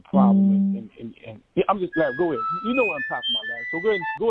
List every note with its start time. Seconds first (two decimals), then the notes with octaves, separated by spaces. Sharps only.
0.13 G3
1.93 G#6
2.34 E6
2.73 D#7
2.97 A6
3.22 G7
3.43 A6
3.56 B6
4.01 A5